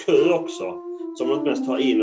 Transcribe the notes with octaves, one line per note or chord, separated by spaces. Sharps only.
F4
E4
F4
E4
E4
D4
B3
C4
C4